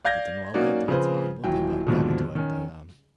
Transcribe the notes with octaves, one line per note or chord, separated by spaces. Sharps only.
D5 F5 G6 G#6 A#6
F#3 A#3 C#4 D#4 F#4 D5
C#3 F3 C4 G#4 B4 C5
D#1 E3 F#3 G5
D#2 G#2 B2 D3 F3
D#3 C#4